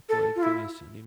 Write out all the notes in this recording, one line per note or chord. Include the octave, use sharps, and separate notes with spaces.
A4
F4
E4